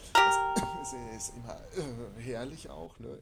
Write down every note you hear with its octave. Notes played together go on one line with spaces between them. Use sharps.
G4 A#4